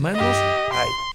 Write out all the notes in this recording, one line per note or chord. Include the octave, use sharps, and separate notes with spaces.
G4 D#5
C6